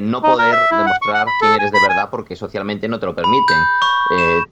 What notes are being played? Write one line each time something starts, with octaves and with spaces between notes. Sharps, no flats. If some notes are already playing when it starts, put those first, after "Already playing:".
D#4
A#4
E5
E4
F#5
C#6
F#5
B5
A4
G#5
B5
G#5
B5
G6
C#6
E7